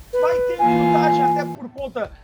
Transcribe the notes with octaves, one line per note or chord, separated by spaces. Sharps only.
B4
E3 A#3 F4 G#5